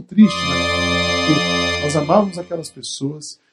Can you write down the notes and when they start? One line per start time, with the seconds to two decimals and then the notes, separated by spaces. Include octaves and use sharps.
0.21 F2 D5 C6 D#6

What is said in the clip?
triste na minha vida, porque nós amávamos aquelas pessoas,